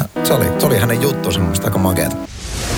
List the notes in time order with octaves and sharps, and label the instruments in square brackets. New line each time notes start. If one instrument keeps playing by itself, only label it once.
[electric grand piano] E3 B3 D#4
G3
E3
G2
G2 C#4 E4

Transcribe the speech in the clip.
se, oli, se oli hänen juttunsa semmoista aika makeata.